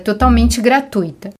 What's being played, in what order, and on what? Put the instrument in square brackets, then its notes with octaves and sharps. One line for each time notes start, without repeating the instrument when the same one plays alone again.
[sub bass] C#2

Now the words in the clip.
totalmente gratuita.